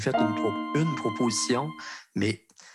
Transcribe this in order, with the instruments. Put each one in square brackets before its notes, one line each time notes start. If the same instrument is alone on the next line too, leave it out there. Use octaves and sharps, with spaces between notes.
[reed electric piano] A#3 D#4 [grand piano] F5 [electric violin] C6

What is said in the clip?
fait une, une proposition, mais